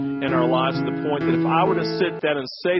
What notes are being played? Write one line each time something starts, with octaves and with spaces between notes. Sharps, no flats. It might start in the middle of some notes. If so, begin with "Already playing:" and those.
Already playing: C#3
E3
C#3
E3
A3